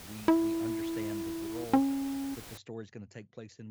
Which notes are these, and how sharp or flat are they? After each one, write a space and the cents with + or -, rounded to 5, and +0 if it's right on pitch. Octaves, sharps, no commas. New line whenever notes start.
E4 +5
C#4 -20